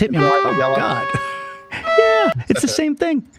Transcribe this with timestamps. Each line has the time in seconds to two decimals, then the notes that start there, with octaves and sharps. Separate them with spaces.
0.17 G4
0.50 C#5
1.84 E5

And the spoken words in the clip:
hit me. I'm like, oh yellow? god, yeah, it's the same thing.